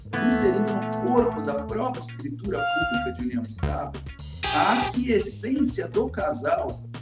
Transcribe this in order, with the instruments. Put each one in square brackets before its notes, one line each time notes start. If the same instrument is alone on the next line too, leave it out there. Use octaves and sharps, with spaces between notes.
[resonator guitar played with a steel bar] E3 B3 [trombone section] A3
[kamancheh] F5 F6
[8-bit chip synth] D2
[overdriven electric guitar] G4 G#4